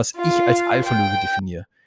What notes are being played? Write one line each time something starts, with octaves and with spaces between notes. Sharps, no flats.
F4
G5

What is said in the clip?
was ich als Alpha-Löwe definiere.